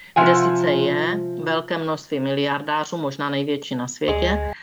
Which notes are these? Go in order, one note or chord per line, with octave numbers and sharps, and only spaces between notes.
C3 F3 F#5 G#5
D2 G#3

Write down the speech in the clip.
kde sice je velké množství miliardářů, možná největší na světě,